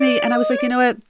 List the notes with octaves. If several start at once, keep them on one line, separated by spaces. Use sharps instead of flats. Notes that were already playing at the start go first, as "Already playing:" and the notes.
Already playing: D5
D#5
C#5
D5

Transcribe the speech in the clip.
me. And I was like, you know what?